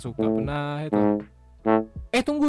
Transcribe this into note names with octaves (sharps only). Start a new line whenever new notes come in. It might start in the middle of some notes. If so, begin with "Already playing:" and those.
A2
G#2
A2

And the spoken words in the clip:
suka pernah itu. Eh tunggu